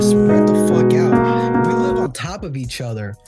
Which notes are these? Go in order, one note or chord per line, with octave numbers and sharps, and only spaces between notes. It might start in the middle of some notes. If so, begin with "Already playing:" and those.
Already playing: B2 G#3
D#4
B2
A#3
A#3